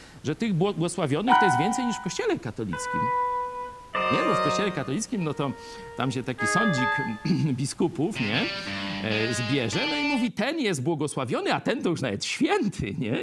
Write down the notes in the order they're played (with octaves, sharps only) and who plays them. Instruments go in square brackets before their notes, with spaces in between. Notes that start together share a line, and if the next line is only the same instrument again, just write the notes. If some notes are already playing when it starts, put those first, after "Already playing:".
[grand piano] F#5 G5 A#5 B5 F#6
[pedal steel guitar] B4
[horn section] F#3 F#4 D#5 [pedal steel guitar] A#4 C5 D5
[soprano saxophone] A#4
[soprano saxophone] D#4 [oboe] G#4
[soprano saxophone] D5
[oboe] G#4 [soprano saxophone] A5
[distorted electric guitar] C3
G3
G2
G#3
D4
D4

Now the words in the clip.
że tych błogosławionych to jest więcej niż w kościele katolickim. Nie, bo w kościele katolickim, no to tam się taki sądzik biskupów, nie, e, zbierze, no i mówi, ten jest błogosławiony, a ten to już nawet święty, nie,